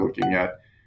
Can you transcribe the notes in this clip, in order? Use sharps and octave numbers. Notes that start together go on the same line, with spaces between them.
F#5